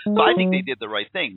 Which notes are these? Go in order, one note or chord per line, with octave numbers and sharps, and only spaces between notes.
G#3
A4
F4
F#3